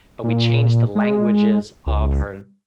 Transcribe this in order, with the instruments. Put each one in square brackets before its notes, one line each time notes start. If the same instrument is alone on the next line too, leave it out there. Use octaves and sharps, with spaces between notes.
[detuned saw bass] A#2
G#3
C#2